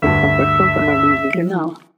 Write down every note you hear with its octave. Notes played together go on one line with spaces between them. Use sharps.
D2 G2 E5